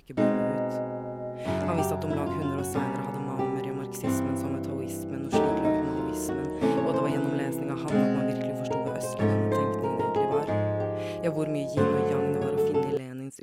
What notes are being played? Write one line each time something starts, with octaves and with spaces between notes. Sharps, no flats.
B2 G#3 C4 D#4
F#2 C#3 F#3 E4
D4
G4
E4
F4
F4
F#4
B2 G3 A#3 C#4
G4
G2 E3 G3 C4
D#2 D#3 F#3 A3 C#4 G4
E4
D#4
F4
F#4
C3 E3 A3 C#4
C#5
C5
B4
B2 G#3 C4
A#4
B4
C5
G#2 F3 A3 C#4 C#5
C5
A#4
A#4
G#4
A4
G#2 F3 G#3 G#4
G4
G2 D3 F#3 A3 C5
C#5
A4
A4